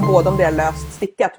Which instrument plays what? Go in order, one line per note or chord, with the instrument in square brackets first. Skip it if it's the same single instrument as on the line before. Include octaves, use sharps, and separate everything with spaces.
[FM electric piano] C#2 D#3 A3 C6 C7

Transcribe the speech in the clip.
både om det är löst stickat